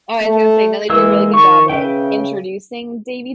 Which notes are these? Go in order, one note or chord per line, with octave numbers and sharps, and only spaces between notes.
A3
E3 G#3 A#3 E6
D#3 C#6
C#3 B4 E5 G5